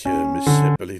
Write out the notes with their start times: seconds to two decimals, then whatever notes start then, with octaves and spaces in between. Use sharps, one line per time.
0.05 C#4
0.46 D3